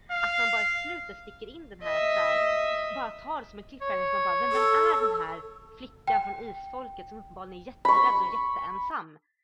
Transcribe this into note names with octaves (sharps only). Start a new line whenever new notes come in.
F5
D#5 E5
C#5
A4
G5
B5 C#6